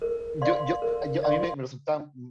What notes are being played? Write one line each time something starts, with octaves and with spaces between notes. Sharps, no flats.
A#4
D5 F5 C6
A#4
D5 F5 C6